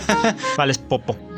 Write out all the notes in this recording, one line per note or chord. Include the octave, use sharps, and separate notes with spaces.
A#4
C5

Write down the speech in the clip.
Vales popo.